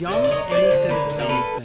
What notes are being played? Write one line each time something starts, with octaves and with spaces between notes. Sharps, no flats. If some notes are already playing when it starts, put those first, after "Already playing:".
A#2 D5 E5
D5
F#3 C#5 D#5
F3 C5 D5
D3
A#3 B4 C#5
D3
A#4
A#3 A4 B4